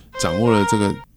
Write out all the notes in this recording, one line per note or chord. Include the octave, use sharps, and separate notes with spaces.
C5
A#4